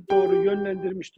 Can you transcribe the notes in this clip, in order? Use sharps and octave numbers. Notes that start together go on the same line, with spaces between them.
G4 G5
G4